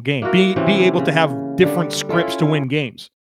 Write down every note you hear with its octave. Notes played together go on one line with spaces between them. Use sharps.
A#3 E4 F#4 A#4
C3 E3 C4 C#4
C#3
D3 G3
C#4 E4 F4 A4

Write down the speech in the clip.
game be be able to have different scripts to win games